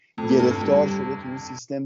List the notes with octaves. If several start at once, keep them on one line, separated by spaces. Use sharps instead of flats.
F2 A3
F2
G2
G2
G2 G3